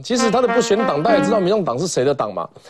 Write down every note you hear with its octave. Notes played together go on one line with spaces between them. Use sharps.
C4
A#3
C4
G2 C#4